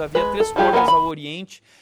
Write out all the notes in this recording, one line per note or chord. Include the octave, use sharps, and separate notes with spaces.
G#3 B4
A4
F3 G3 F4 G4 G#4
A#3 B3 A4 F#5 G#5
B5